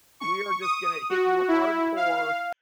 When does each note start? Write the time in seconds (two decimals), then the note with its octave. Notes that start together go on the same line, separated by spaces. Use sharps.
0.20 C#6
0.61 D#6
1.10 F#4
1.48 E4
1.96 F5